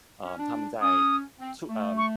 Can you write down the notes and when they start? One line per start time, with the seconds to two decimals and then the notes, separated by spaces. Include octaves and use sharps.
0.23 C#4
0.37 D4
0.81 C#4 D#6
1.39 C4
1.68 A3
1.97 C#6